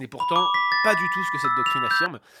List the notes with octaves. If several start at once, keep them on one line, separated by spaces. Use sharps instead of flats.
B5
D6
B6
A6
E6
F7
G6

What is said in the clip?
n'est pourtant pas du tout ce que cette doctrine affirme,